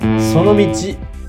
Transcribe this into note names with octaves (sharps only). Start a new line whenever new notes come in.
A2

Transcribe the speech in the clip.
その道、